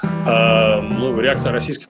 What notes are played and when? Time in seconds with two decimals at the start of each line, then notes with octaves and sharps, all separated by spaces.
0.03 E3 G3
0.26 G3
0.47 E1
0.69 G3
0.90 C3 G3
1.13 E1
1.34 D#2 C3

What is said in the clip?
а, ну, реакция российских